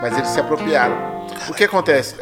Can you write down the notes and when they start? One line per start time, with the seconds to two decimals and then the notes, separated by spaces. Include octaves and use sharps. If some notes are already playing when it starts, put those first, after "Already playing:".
Already playing: F4
0.11 A#2 F3 D4
0.35 D#4
0.60 G#3
0.82 G2 D3 F3 C4